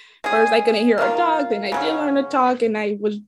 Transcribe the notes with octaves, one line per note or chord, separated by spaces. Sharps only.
G#3 C#4 G#4
D#3 A#3 F4 A#4
C#3 F#3 C#4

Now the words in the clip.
First, I couldn't hear or talk, then I did learn to talk, and I was